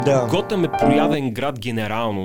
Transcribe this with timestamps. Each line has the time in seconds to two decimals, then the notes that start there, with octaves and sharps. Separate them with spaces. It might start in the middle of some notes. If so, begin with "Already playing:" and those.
Already playing: A#2 G3 G5 A5
0.73 G5
0.81 D3 A3 D4 F5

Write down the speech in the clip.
Да. Готъм е проявен град генерално.